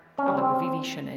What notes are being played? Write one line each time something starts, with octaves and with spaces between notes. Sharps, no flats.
C#4
G3
C4